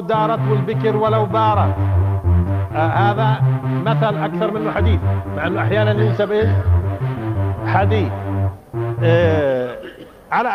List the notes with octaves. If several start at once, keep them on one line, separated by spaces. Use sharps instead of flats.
D#3
C3
C3
A#2
A2
G2
G2
F2
G2
F2
G2
A2
A#2
C3
C3
C3
D3
D#3
F3
D#3
F2
G2
G2
G2
A2
A2
A#2
G2
F2
G2
C3
A2
G2
A2
G2
A#2
A#2
G2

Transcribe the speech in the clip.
دارت والبكر ولو بارت. هذا مثل أكثر منه حديث. مع إنه أحيانا ينسب إيش؟ حديث. على